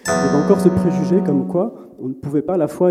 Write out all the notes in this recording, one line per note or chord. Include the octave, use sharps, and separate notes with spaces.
E2 F#3 A5